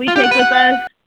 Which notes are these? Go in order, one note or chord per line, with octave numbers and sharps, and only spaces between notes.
F4
G4
F#5
B4
F#5